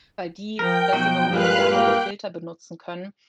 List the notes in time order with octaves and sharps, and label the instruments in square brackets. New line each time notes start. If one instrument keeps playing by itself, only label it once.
[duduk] F3 [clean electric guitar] A#4 [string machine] G5
[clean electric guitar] B1 D#4 F#4 [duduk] F3
[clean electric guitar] G2 A#2 G#3 [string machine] B4 F5 F#6
[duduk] A#3 [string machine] G5